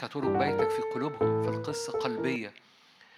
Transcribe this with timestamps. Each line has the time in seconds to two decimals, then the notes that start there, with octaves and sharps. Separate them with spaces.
0.22 G2 E3 G4
0.34 F#4
0.47 A#4
0.59 A4
1.21 A2 E3 A4
1.45 B4
1.69 A#4
1.94 A4
2.18 E3 A#4